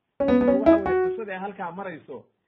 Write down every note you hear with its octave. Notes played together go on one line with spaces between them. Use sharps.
C#4
B3
B3
C#4
E4
F#4